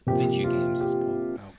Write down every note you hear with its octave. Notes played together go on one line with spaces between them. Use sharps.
C3 F3 A#3 G4
F4
G4